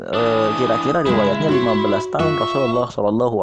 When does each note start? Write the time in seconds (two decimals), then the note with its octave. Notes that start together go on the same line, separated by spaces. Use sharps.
0.14 E3 D4 D#6
1.06 C#3 G#3 E4
1.49 F#4 C#5 C6
2.19 F4 C#5 E5 F#5 C#6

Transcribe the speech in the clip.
eh, kira-kira riwayatnya 15 tahun Rasulullah Shallallahu